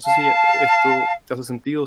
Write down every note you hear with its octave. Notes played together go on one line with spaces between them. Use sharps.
F5 A5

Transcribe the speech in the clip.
sé si esto te hace sentido,